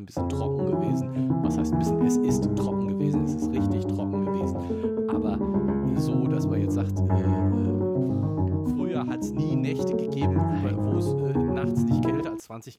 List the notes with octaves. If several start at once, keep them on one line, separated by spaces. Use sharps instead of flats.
F2
C#3
C#3
F#3
E3
C3
C4
C3
E3
D#2
D#2
E3
G#3
B3
G#3
C2
G#2
G3
G3
G3
D3
D#2
D#2
D#2
G2
F#3
G2
G2
G3
G3
F2
F2
A3
A3
A3
D#2
C#2
G3
C#2
C#2
C3
D#3
C3
D#3
G1
G1
G1
G1
F#2
F#2
G1
G1
A#3
F#3
F#3
C3
G#1
D#3
F#2
D#3
B3
F#3
B2
D#4
C#2
D#3
C3
G#3
F#3
A3
C#3
F#2
E3
G2
G#1
G#1
F3
C#3
C#3
E2
F#3
A#2
A#2
B1
E4
E4